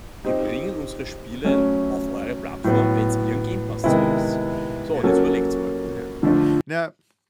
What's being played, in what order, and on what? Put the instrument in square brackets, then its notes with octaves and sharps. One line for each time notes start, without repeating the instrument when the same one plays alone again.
[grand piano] C4 D#4 G4 C5
F#3 A3 C#4
A2 F#3 B3
C3 D#3 G#3 B3 E4
F#3 A#3 C#4 F#4 A4
D3 F3 A3 D4